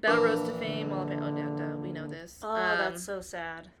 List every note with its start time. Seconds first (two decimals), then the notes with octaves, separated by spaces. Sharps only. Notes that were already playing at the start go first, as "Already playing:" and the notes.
0.08 A#1 E3 D4 A#4 D6
0.63 D3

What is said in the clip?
Bell rose to fame while oh duh, duh, we know this. Oh, Um, that's so sad.